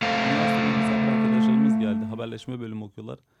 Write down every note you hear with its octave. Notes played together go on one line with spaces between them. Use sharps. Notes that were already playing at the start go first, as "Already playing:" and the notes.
A3 A4 C5 F5